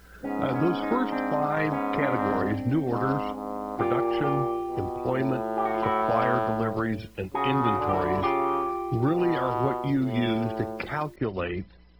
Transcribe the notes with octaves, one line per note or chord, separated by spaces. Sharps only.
G#2 B3 C#4
B3 C#4
C#4 D#4
C4 D4
B3 C#4
D4
C#4
C4 D4
G#2
G#2
A#2 F4 G4
F4 G4
B2
A2
G4
F#4
F4
E4 F#4
C#3 F#4 G#4
F#4 G#4
D3
G4
E4 F#4
C#3 F4 G4
B2
A2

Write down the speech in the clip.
Uh, those first five categories, new orders, production, employment, supplier deliveries, and inventories really are what you use to calculate